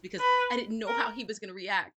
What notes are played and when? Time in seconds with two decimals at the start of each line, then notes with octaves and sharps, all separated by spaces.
0.20 B4
0.87 A#4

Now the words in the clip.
because I didn't know how he was going to react.